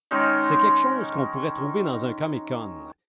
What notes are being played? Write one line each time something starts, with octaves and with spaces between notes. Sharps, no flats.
D#3 G#3 C#4 D#4